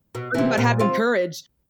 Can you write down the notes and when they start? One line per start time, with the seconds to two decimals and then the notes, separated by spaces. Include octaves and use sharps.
0.15 B2
0.35 C3 E3
0.58 A#2
0.79 C4 F4